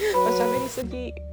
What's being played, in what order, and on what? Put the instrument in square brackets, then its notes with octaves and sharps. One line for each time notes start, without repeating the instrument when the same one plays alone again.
[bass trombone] F#3 [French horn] B4 [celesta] B5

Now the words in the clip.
まあ喋りすぎ